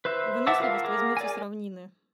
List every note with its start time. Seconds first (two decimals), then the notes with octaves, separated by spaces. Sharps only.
0.05 B4 C5 E5
0.47 E5 F#5 A5 D6 E6
0.60 F4 A#4 F5
0.84 G#4 A#4 D6
1.17 D5 G#5